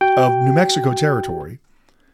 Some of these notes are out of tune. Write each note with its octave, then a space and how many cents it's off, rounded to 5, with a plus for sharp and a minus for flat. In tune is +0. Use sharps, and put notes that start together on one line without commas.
F#4 +35 G5 +0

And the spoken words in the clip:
of New Mexico Territory,